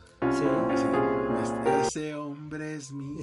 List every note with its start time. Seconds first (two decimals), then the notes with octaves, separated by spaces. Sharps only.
0.22 C2 C#4 F4
0.45 C4 E4
0.57 A#2
0.69 C#4 F4
0.93 C2 F4 G#4
1.30 A#2
1.66 G4 A#4